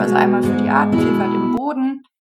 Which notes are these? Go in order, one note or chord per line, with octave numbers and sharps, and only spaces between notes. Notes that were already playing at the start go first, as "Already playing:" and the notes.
Already playing: B2 G#3
G#2 G#3
B2 E4
G#3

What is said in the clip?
Also einmal für die Artenvielfalt im Boden.